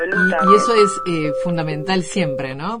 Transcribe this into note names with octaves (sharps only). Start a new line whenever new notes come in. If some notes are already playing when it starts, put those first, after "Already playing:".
Already playing: G4 A6
G6
F#6
C5
E6
D6
G4 E6
C5
G4
C5